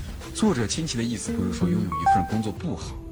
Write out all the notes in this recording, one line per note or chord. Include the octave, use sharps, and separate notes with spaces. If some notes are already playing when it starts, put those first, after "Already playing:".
A#3
F3
C#6
G5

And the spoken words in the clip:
作者亲戚的意思不是说拥有一份工作不好，